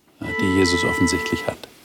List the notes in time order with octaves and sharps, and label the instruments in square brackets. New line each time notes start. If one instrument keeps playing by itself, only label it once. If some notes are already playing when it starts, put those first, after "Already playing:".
[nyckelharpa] A4 B5